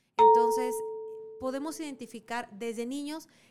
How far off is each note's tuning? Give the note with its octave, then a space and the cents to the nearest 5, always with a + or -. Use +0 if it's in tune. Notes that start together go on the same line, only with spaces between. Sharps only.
A4 +0 A#5 +0